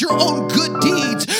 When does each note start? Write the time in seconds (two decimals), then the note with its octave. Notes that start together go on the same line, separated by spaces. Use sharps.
0.10 B2 G#3 D4 C6
0.75 E6
0.79 D3 G#3 D4 D6
0.92 F6
1.02 G#6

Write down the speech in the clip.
your own good deeds,